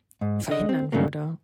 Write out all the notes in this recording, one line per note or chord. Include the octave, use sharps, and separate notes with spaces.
G#2
D3 D#5
C4
G2 C#3 F#3 A3 A#3